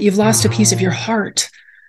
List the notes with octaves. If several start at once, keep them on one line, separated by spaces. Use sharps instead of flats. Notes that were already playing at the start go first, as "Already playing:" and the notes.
C3
A#2
G#2
A#2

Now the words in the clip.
You've lost a piece of your heart.